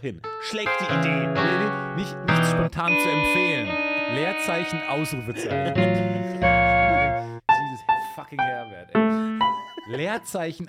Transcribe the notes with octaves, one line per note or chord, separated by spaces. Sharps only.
A4
G#4 C5 F5 G5
C#3 E3
F#3 C#4 F#4 G4 C#5
B2 E3 D#4 D5 G5
D4 B4 D#7
D4 D#4
F#5
C#3
A2 E3 F#3 A3 F4
C#2 A#2 F3 C#5 F5
A5
A5
G5
A3
B5